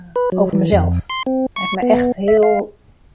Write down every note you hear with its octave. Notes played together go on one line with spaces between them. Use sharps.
B4
F#3
E3
F2
C6
C4
C#6
B3
E5
F5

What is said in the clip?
over mezelf. Hij heeft me echt heel